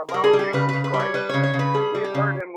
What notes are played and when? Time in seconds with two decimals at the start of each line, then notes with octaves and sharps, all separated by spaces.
0.09 A#4
0.14 G3
0.24 G#4
0.33 G3
0.39 G4
0.53 C#3 B4
0.69 C#3 B4
0.84 B4
0.94 G3
1.00 C#5
1.14 G3 B4
1.29 C#3 C#5
1.44 C#5
1.54 C#3
1.59 B4
1.74 G3 G#4
1.95 G3
2.04 G4
2.14 C#3